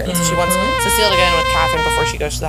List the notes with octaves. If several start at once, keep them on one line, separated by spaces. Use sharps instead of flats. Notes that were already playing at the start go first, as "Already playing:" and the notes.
C5
A#4
C5
C5
A#4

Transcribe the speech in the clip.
And so she wants Cecile to get in with Catherine before she goes to the